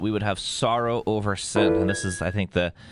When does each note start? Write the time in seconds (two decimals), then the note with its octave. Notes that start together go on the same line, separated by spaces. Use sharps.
1.56 E4 F4 A4 B4 D5
1.89 G#6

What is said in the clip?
we would have sorrow over sin. And this is, I think, the